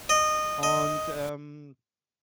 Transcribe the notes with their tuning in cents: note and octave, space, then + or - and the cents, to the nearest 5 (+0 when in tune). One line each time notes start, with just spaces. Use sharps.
D#5 -20
D#5 +5